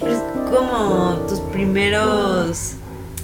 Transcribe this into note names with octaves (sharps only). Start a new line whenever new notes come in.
D4 E4 G4 A#4 C5 E5
C4 D4 D5 D#5
E3 D4 A4 A#4 C#5 D5
G#3 A3 B3 G4 B4 C5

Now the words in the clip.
Es como tus primeros